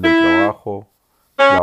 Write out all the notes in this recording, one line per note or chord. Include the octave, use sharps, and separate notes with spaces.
E4
C#4